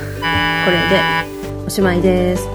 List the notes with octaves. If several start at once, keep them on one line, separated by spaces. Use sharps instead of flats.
E3 B5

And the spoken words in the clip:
これでおしまいです。